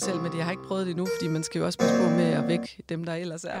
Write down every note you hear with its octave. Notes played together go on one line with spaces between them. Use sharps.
C2
A#4
A#2 F#3 C4 D#4